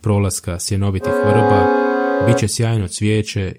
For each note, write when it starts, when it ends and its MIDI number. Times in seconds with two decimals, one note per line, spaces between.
1.02 2.37 59
1.02 2.37 61
1.02 2.37 68
1.02 2.37 72